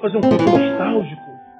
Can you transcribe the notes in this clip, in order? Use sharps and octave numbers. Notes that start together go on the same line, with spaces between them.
C4
F3
E3
F4
C#4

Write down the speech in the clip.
fazer um culto nostálgico.